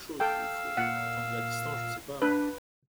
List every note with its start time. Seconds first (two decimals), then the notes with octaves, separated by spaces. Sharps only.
0.20 A4 F5 G5 E6
0.77 A#2 F#5
2.22 D4 B4